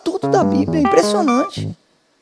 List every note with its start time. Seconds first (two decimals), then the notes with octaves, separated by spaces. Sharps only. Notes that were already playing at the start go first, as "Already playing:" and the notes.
0.23 C#3
0.42 G2
0.67 E2
0.85 G4
1.03 G#3
1.28 D6
1.57 G#1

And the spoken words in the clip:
tudo da Bíblia, é impressionante.